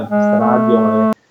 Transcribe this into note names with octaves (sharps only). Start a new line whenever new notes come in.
G#3
A3